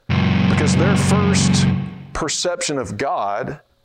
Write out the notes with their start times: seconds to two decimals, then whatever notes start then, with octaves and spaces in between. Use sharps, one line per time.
0.10 C#2 F#2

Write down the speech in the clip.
because their first perception of God